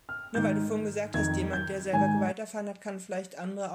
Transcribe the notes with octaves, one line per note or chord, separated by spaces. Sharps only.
F6
G#2 D#3 G6
F2 D#3 G#6
G6
G#2 D#3 G#5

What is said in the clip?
ne, weil du vorhin gesagt hast, jemand, der selber Gewalt erfahren hat, kann vielleicht andere